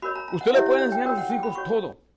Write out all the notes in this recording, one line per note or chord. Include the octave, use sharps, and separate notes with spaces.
F#4 A#4 C#5 B5
A#5
A#5
F#5
E4 G4 C#5 E5
C#5
C#5
G5
F#4 A#4 C#5 G5
F#5
G5
B5
F#4 C#5 C#6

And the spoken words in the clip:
Usted le puede enseñar a sus hijos todo,